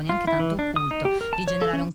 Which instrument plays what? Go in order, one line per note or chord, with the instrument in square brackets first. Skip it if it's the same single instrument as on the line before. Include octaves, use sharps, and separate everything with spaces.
[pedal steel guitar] F4
E4
E3
D4
D#6
D#4
G4
A#4
A5
C#5
A4
C#4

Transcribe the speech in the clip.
neanche tanto occulto di generare un